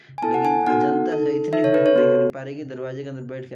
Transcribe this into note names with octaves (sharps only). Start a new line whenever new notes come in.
G#5
B3 E4 A4 A5
F#5
G#5
B3 D#4 F#4 A4 F#5
D#4 A4
D#4 A4 E5
C#5
B4
C#5
B3 F#4 A4